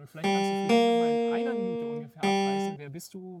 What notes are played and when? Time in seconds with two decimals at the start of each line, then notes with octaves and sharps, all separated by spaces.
0.24 G3
0.69 A#3
2.23 G3